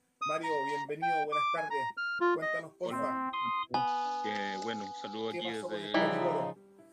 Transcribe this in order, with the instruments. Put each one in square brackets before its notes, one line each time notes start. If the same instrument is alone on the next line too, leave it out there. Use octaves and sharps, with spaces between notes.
[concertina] D#6
A#5
G5
D6
G#5
A#5
F6
F4
D#5
[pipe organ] C4
C6 D#6
[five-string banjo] B3 [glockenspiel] G#5
[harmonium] C#3 F3 D#4 [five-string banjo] E3 G3 E4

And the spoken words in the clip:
Mario, bienvenido, buenas tardes. Cuéntanos, porfa. Bueno, un saludo ¿Qué aquí pasó desde con Caliboro?